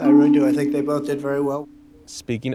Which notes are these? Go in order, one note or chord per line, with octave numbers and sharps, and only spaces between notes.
C4 D4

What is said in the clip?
I really do. I think they both did very well. Speaking